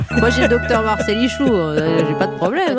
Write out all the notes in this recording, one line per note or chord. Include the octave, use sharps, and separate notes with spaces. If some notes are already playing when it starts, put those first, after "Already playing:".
D#2 E5 G#5 F#6 E7
F#7
C#3 G#3 A3 G#4